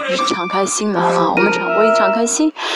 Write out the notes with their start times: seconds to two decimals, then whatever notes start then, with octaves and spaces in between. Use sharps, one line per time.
0.19 D6
0.96 F3 G4
1.37 F3 F4 A#4 D#7
1.66 E5